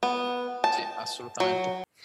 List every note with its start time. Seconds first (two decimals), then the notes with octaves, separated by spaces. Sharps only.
0.03 B3
0.64 A5
1.40 F#3